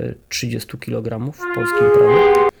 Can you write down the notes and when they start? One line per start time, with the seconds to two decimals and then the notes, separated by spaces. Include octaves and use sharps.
1.41 F4
1.72 G#4
2.05 B3 G4 C6